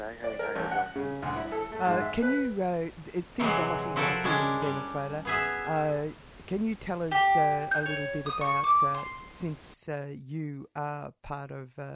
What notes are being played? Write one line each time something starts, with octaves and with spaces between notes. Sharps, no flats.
D5
A#4
A1
F#5
C#3
D2
E4
A4
A3
G#2
E5
B4
C3 E3 F#3 G#3 C4
F3 C4 E4 F#4 A4 A#4
G3 G#3 C#4 D4
G3
B3 G#4 E5
G4
G6
C#5
D#6
C#6
D6
C6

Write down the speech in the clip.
Hey, hey, how you going? Uh, can you? Uh, th- things are hotting up in Venezuela. Uh, can you tell us uh, a little bit about? Uh, since you are part of